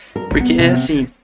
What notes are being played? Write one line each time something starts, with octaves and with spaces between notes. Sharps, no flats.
A#4
B3
C3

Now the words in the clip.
Porque, assim,